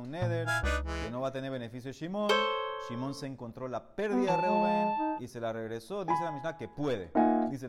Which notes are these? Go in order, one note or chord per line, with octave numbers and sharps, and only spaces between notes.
A#2
E4 F5 G#5
C#2 D4 D#4 B4
E3 G#3
A4 C5 C#5
B3
E3 A5
G#3
D#4
G#5 B5
A#3 D#4 F4 E5 F#5 G#5